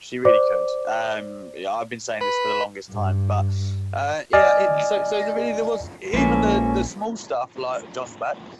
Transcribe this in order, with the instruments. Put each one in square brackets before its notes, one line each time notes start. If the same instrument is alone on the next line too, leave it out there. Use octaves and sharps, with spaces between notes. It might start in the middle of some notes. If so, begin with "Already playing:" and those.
[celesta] C5 D5 D6
[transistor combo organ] B4
[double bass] G2
[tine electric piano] D5 D#5 G#5 F6
[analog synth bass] A#1 [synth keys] F3 E4 A4 [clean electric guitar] G#3 A#3 B4 [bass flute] C#4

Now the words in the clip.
She really could. Um, yeah, I've been saying this for the longest time, but uh, yeah. It, so, so really, there was even the the small stuff like John's back,